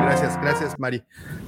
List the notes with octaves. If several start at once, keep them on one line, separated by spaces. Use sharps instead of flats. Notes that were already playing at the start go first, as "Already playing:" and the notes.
Already playing: F2 D3 F3
C5
A#4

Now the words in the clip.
Gracias, gracias, Mari.